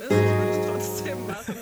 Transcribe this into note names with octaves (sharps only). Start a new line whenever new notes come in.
G#2 F#3 D#4 G#4